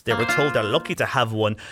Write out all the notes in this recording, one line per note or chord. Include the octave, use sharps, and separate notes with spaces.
A#3
C5
F4